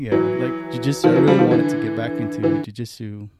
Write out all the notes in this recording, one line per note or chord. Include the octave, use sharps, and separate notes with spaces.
E3 F#3
D#3 F3
E3 F#3
F3 G3
D#3 F3
D3 E3
D3 E3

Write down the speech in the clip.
Yeah, like jujitsu. I really wanted to get back into jujitsu.